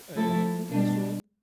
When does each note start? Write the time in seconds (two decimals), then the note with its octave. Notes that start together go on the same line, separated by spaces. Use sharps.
0.14 F3 A3 E4 A4
0.71 B2 G3 D4